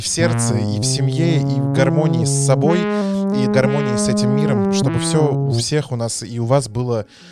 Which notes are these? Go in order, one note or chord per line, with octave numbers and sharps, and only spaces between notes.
A#2
G#2
C3
C#3
E3
C#3
G3
G#3
G3
G#3
G#3
G3
C#3
E3
C#3
A#2